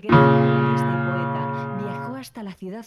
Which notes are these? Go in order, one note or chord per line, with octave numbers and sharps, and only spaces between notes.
A#2 C#3